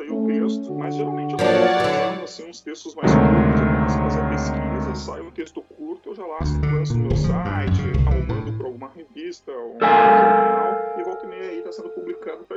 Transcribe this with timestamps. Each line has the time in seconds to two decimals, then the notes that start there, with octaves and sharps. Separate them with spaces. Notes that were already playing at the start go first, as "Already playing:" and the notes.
0.10 A3 C#4
0.69 D3 F#4
1.39 F3 F#3 A#3 D4 C#5 D5 F#5
1.80 D3 E3
3.03 D2 C3 D#3 F#3 G#3 A3
6.40 D2
6.63 D3
6.90 A#2
7.10 D1
7.24 F3
7.45 G2
7.67 F#2
7.79 C#3
7.94 C2
8.11 E3
8.29 A2
9.82 A4 A#4 E5 F5 G#5